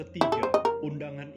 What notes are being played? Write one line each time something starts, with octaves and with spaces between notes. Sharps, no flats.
E4
A4
C5
D#5
A#4